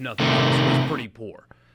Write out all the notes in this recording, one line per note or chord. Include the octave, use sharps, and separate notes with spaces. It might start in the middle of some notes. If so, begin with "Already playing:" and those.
C3 D#3 A3